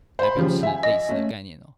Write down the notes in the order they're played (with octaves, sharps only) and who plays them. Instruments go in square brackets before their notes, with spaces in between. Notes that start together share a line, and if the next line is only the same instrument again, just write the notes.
[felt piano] C5 B5
C#3 F3 G3
E5 G#5
[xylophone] D#5
[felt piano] A3 C#4